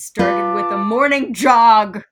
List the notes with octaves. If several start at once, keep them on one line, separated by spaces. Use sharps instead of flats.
F4 B4 A5 D6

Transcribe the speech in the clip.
started with a morning jog.